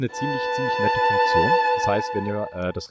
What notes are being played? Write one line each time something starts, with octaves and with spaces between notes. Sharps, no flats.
B4 A5